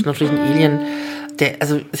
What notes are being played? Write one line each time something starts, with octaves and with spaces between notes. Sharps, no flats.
D4